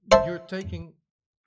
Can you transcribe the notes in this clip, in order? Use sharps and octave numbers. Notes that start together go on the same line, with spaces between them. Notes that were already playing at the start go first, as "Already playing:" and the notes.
C5 E5 A5